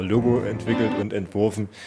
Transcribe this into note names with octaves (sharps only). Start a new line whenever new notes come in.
A1 F2
B3 C4 D4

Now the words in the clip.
Logo entwickelt und entworfen,